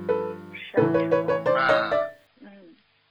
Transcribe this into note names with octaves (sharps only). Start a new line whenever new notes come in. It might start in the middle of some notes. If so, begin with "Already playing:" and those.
Already playing: G2 F3
A4 B4
A2 E3 A4 B4
B4 C#5
B4 C#5
B4 C#5
C5 D5
C#5 D#5
D5 E5